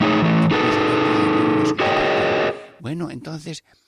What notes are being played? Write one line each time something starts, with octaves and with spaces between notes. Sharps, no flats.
A3 D#4 G#4 C#5
E3 A3
D#4 G#4 A4 B4
F#4 G#4 A#4 C#5 D#5 G5